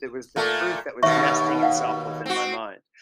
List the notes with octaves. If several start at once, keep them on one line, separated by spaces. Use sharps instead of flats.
A#2 A3
D#2 B2 C#5 E5 C#6
F5 F#5
C4 F#4